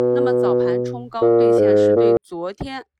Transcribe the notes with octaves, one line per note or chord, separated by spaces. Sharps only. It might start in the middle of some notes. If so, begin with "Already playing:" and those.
Already playing: B2
A#2
G#2
A#2